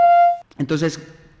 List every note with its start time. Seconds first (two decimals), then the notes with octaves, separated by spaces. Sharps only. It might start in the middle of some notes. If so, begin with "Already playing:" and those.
Already playing: F5